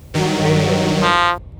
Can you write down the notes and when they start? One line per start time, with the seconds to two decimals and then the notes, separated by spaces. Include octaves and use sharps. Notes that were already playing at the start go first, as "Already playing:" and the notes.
0.14 G2 D#3 F#3
1.02 F3